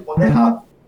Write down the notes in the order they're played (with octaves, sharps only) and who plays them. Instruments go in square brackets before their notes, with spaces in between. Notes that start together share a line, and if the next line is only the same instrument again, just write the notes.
[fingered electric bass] E3
A3
D3
A#3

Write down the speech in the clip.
pode dar errado,